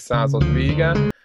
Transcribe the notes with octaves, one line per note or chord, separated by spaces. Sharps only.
C#3
D2 F3
D2
C#3 G#3